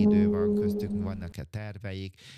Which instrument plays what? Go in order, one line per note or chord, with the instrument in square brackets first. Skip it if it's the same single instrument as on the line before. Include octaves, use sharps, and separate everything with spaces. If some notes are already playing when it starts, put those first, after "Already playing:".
Already playing: [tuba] G#3